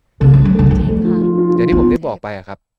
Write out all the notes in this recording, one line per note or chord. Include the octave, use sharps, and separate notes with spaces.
C#3 A4
F3 A3
F#3
D3 A4
F3 A4
A3
F4
F4
F4
F4
B3 F4